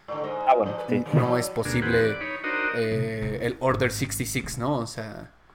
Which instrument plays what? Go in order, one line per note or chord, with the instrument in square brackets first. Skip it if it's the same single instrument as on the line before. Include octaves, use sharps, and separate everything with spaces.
[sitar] G#2 D3
G#2 D#5
G#2 F3
B4
D3 F#3 G3
F3 F#3 E4
[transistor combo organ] D2 B2 A#3 D4 G#4
E2 C4 G4 G#4 B4 F#5
D5
D#4 C#5 B5
D4 D#4 F#4 A#4 C5 D#5
[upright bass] C3
E4
G#1
C#3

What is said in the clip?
Ah, bueno, sí. No es posible eh, el Order 66, ¿no? O sea,